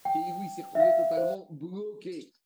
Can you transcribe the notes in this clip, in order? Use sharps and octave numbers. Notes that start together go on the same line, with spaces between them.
G5
E5
F5
C5